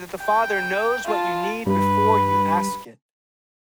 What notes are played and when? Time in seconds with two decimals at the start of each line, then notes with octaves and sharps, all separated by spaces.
0.19 G5
1.06 F4 A5
1.67 G2 B4